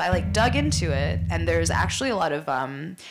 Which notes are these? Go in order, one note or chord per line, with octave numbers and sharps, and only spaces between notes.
G1 E2 D3 G3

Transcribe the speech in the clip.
I like dug into it, and there's actually a lot of um,